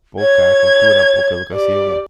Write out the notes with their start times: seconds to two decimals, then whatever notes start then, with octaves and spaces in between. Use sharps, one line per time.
0.21 C#5 G#6
1.53 G4 D5